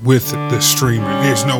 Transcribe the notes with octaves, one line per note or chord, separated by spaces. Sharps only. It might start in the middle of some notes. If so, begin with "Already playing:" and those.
D3
G3 C#4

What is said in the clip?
with the streamer. There's no